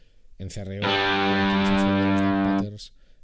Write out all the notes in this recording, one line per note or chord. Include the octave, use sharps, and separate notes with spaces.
G2 G3